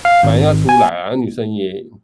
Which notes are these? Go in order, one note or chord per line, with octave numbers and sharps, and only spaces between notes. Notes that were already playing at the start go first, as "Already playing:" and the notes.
F5
G#1
G#5